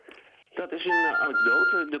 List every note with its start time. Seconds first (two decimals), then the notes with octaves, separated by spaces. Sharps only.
0.89 A5
1.13 F6
1.33 F6